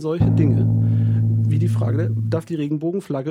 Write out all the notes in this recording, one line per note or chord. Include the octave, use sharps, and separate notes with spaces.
A2 E3 A#3 C#4